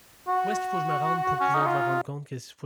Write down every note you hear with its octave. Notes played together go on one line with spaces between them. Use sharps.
F#4
C#4
D#4
F4